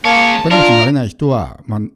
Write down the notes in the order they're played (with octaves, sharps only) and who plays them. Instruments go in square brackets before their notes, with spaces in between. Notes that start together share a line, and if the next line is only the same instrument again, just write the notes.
[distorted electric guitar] G#3 C#5 [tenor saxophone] A#3 [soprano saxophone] A5
[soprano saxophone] D4 [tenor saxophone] F4 [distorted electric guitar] A#4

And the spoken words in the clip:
お金持ちになれない人は、まあ、